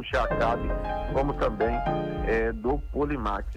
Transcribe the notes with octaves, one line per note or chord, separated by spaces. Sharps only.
D5
F2 D3 G#3 C4 C5 D#5
C5 D#5
G#5
D#5 G5
D3 F3 C4
F5 G#5
F5 G#5
D3 F3 G#3 D#5 G5